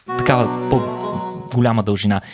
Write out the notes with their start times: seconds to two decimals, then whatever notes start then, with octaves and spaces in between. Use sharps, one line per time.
0.08 B2 F#4
0.26 D4
0.43 F#3
0.59 F#3
0.76 G#3
0.85 A3
0.94 F#3
1.02 G#3
1.11 F#3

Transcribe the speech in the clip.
такава по голяма дължина.